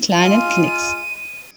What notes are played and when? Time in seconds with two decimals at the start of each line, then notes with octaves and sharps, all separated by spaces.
0.17 G#3 F4 D#7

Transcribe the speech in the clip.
kleinen Knicks.